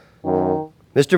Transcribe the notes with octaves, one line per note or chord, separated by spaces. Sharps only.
F#2 D#3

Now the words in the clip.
Mr.